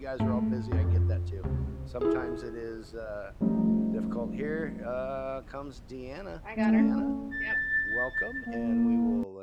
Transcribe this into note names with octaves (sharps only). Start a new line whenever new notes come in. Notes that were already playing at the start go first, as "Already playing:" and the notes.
G#2 A3
F2
C#2 C3
E4 G#4
F3 G3 A3 C#4 D#4
A3
C#4
A6
A#3